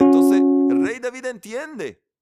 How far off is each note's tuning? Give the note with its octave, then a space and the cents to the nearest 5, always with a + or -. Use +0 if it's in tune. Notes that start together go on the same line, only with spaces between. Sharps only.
C#4 +0 F#4 -30